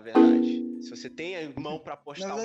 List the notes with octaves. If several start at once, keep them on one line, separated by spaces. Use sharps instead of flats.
B3 C#4 E4 G#4 A#4 B4